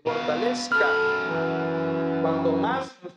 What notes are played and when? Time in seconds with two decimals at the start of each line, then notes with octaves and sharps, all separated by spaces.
0.06 B2 F5
0.72 F#2 A4 B5 F6
1.23 E3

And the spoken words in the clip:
fortalezca. Cuando más